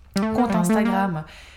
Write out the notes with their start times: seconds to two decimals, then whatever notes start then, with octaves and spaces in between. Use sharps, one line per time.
0.16 G3
0.22 A3
0.38 A#3
0.50 G3
0.54 F3
0.69 A3
0.85 A#3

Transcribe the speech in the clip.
compte Instagram,